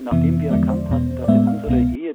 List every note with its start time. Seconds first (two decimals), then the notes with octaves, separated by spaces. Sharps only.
0.12 F2 C3 E3 B3 E5
0.50 E2 D3 F3 G#3 B3 D5
0.70 C5
0.89 E2 B2 B3
1.24 D5
1.28 A2 G#3 B3 E5
1.47 F5
1.67 C2 B2 B3